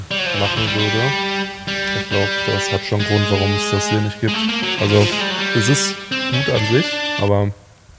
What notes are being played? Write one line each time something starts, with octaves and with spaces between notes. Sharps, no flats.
G3
F#3
F3
E3
F3
E3
G3
G3
G3
G3
G#3
G#3
A3
A#3
F#3
F3
F3
F3
G#3
G3
F#3
G3
C4
C#4
D4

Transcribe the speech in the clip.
machen würde. Ich glaube, das hat schon Grund, warum es das hier nicht gibt. Also, es ist gut an sich, aber